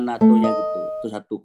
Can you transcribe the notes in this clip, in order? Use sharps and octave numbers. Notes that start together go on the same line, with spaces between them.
A3
D#5